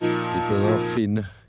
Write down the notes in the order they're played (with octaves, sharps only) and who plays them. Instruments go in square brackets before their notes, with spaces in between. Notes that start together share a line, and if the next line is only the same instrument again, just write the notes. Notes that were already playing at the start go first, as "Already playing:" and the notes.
Already playing: [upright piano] A#2 F3 D#4
A#2 F3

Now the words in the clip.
Det er bedre at finde,